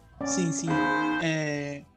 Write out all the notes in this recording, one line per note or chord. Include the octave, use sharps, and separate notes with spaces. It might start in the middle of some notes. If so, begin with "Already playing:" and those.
C#4 D5
E2 D#3 C5 F5 B5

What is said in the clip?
Sim, sim. É...